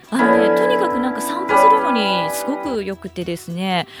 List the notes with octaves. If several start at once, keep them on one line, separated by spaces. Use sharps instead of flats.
D3 B3 C#4 E4
G3 C#4 B4